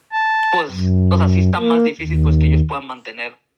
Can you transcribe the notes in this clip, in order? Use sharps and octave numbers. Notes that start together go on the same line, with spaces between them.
A5
F#2
A#3
D#2